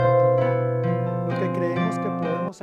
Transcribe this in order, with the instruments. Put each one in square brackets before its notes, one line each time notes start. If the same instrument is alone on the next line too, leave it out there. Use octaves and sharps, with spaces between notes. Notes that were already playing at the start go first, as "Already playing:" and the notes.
Already playing: [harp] B2 E4 C5 F5
B3 E4
F3
G#3 C4
F3 D5
G#3 C4